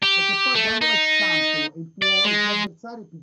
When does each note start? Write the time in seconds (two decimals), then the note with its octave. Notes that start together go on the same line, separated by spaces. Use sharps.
0.03 G4
0.55 A3
0.82 D#4
2.02 D5
2.25 G#3